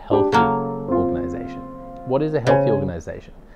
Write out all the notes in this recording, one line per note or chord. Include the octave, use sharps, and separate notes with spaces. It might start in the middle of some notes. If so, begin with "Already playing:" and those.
D4 G4
C#3 F#3 A#3 A4
C4 F4
C#3 C5 C#5 G#5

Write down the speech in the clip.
healthy organization. What is a healthy organization?